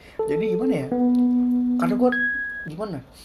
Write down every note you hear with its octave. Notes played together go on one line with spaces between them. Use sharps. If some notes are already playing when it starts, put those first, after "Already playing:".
A4
B3
G#6